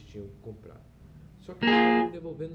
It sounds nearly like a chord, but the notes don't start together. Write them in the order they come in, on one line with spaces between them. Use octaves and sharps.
A#3 G#4 F4